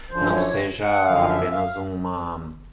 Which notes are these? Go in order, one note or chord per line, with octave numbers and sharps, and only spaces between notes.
F#2 D3 F3 C5
C#5
F#5
F#2 D3 F3 F5
E5
F5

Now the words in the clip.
não seja apenas uma